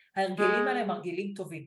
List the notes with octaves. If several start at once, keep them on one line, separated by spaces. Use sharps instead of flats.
G#3